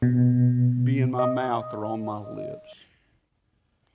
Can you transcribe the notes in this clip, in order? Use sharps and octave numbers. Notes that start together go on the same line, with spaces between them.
B2
D#5